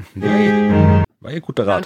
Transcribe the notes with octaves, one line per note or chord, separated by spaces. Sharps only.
G#2 G4 G#4
F#2 D#3